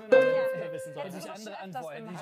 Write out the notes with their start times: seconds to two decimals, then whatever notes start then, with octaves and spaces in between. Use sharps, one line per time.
0.12 C5